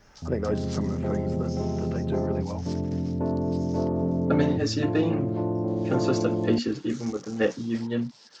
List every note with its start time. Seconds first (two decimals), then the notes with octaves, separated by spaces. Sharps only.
0.22 E2
0.48 C3 F3 G#3 C4
0.76 E2
1.03 C3 F3 G#3 C4
1.30 E2
1.57 C3 F3 G#3 C4
1.84 E2
2.11 C3 F3 G#3 C4
2.39 F2
2.65 C3 F3 A3 D4
2.93 F2
3.20 C3 F3 A3 D4
3.47 F2
3.74 C3 F3 A3 D4
4.02 F2
4.28 C3 F3 A3 D4
4.56 A2
4.82 F3 A3 D4 F4
5.09 A2
5.37 F3 A3 D4 F4
5.64 A2
5.91 F3 A3 D4 F4
6.18 A2